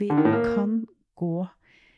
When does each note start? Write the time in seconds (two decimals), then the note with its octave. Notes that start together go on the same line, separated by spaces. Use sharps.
0.10 D3
0.17 D#3
0.25 A2
0.33 A#3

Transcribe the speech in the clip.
vi kan gå